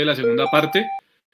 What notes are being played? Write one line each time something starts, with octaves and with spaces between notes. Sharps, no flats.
A#4
G5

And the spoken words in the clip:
de la segunda parte.